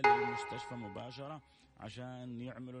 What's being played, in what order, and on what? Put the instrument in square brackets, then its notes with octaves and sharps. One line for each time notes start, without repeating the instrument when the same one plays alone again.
[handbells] G#4 G#5 A#5 F#6 C7